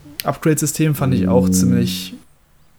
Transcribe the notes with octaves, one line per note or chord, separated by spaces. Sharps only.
F#2